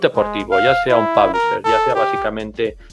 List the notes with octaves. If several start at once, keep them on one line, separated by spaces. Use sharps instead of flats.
G#3
F5
E4
A#4
A4
G4